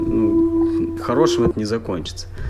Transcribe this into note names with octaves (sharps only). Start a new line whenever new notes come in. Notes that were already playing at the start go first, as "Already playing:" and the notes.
Already playing: E4
F4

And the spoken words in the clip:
ну, хорошим это не закончится.